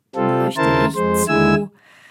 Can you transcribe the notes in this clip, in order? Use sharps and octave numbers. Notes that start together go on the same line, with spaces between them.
C3 G3 C4 F4 A4
D#2 C#3 E4 A#4 C5 A5
F2 G#3 C5
D#2 D3 G#3 E4 G#5 E6